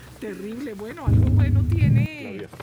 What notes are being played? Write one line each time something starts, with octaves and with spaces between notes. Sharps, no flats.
G1 D#2 G#2 B2
A#2 D3 G#3